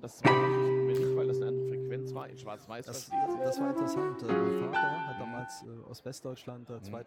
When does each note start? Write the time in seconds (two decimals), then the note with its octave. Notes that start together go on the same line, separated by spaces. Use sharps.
0.25 C3 D#4 G4 E5 B5
3.11 G5
3.27 F4
3.39 C5
3.56 C#4
3.74 E4
3.95 F#4
4.29 F#3 C#4 F4 G#4
4.73 G5 A5 F#6